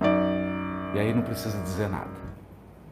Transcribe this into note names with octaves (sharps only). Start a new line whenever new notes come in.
F#2 D#4 D5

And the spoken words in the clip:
E aí não precisa dizer nada.